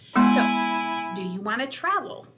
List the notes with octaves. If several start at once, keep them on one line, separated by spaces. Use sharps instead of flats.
G#3 B3 E4 G#5 C6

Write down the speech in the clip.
So, do you want to travel?